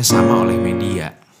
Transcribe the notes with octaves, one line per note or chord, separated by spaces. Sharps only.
A#2 C#3 A#3 C#4